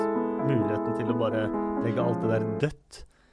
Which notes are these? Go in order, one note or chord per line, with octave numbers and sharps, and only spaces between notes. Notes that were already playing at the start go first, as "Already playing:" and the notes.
Already playing: G#3 E4 A4
B3
E4
G#3
A4
B3
E4
G#3
C#4
F3
A3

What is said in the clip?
muligheten til å bare legge alt det der dødt